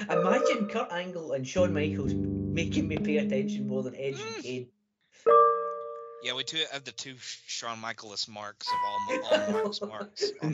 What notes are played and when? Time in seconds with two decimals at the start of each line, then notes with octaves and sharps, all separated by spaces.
0.10 A#4 C5 D5 D#6
1.58 G2
2.04 D2 G2
3.00 G#3
5.26 A#4 D5 D6
8.67 B5
9.09 C5
9.27 D#5
9.52 A4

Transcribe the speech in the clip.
Imagine Kurt Angle and Shawn Michaels making me pay attention more than Edge and Kane. Yeah, we two have the two Shawn Michaels marks of all all marks marks on